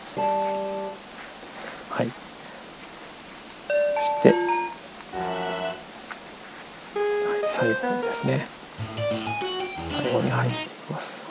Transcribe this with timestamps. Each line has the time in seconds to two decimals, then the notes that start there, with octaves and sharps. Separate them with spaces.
0.17 G3 A5
3.70 D5
3.96 A5
4.29 F4
4.49 A#5
5.13 F#2 F3 F#4 E5 F#6
6.96 G#4
7.43 D#5
7.59 C5
7.83 B3
8.02 A#4
8.79 A2
8.98 D5
9.11 A2
9.27 G#5
9.42 F#4
9.60 G5
9.77 E2
9.90 D4
10.04 A#2
10.19 C#2
10.31 B1
10.50 D#4